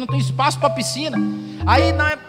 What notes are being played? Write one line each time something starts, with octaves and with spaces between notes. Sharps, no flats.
C3
E5
G#3 D#4
F2
E4 B4 C#5 F5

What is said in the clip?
não tem espaço para piscina. Aí na,